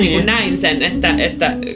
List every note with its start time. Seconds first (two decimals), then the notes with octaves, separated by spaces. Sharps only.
0.02 C#2 C#3 C#4
0.39 B3
0.48 C#4
0.72 C#4
0.87 B3
0.95 C#2 C#3 C#4
1.06 D4
1.42 B3